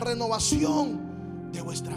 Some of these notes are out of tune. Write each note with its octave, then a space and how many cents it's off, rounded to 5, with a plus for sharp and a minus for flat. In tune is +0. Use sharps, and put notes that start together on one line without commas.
D4 +20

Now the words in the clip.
renovación de vuestra